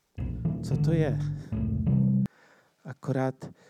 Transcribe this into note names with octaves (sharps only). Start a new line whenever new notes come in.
E1 A#1
D#1 A#2 D#3 E3
G#1 D3
F1 C#2 A2
C3 E3 F#3 G3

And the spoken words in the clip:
Co to je? Akorát,